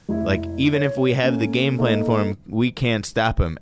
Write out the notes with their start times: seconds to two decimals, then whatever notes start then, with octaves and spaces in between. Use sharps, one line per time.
0.09 F1 E4
0.74 C#5
1.23 A3 A#3 C#4
1.78 A3 A#3 D#4